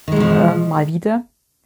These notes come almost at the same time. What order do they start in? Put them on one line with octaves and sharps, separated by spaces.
D#3 G#3 B2 F3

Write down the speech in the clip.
äh, mal wieder,